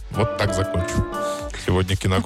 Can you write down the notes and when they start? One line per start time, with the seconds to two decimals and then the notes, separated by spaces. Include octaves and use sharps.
0.14 A#3 D4
0.31 A2
0.46 A2 E4
0.64 A#3
0.79 A2 F4
0.96 E3
1.12 A#3 D4
1.28 A#3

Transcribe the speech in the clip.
Вот так закончу. Сегодня Ну, киногод.